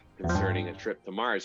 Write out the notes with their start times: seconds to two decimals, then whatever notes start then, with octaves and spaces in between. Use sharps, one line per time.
0.24 E2
0.29 F3
0.35 G2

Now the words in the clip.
concerning a trip to Mars.